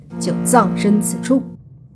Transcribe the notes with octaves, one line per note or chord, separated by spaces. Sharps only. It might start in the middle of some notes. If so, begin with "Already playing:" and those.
F3 A#3